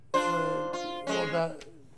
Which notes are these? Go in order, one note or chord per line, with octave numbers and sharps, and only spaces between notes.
D4 F4 C5
F4
G#3 C#4